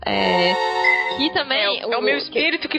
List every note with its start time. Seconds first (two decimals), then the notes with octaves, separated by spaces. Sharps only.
0.12 F#4 A4 C5 A#5